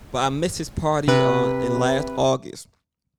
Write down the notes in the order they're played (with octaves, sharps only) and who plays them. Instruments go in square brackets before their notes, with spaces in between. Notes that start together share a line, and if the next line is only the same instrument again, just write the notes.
[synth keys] C3 B4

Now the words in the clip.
But I missed his party uh, in last August,